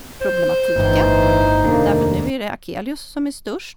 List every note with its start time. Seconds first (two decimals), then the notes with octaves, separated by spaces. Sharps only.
0.21 C5
0.76 G1 A2 E3 D#4
1.64 F1 D#2 A3 A#3 D4